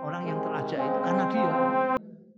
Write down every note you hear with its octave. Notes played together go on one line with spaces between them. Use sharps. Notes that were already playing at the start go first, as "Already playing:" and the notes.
Already playing: C4
C3 D#3 G#3
C#3 G#3 C4
C#3 F3 G#3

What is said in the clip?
orang yang terajak itu karena dia.